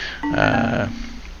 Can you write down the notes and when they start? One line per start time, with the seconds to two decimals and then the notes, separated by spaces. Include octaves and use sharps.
0.23 D4
0.43 C4
0.53 A#3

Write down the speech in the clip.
Uh,